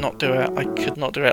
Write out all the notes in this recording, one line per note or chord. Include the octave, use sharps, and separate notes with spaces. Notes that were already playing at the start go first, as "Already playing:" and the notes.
Already playing: A2
F#3 F#4 G#4
A2
E4 F#4